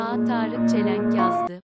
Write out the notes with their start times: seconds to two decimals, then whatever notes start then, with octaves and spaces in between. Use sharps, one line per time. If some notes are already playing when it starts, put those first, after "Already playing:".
Already playing: G#3
0.11 A#2
0.33 D#4
0.55 A#2
0.75 G#3
0.98 A#2
1.19 F4 C#6